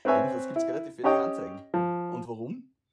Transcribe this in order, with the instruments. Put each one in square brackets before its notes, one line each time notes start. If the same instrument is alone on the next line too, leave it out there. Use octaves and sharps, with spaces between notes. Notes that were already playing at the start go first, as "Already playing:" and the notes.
[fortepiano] C4 B4 C#5 E5 G#5
E4
C#4 G4 C#5 D#5 G5
F3